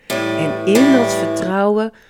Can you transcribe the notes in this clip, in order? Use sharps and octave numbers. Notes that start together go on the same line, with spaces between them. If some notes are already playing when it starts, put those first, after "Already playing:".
A2 E3 G3
A2 E3 G3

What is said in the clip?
En in dat vertrouwen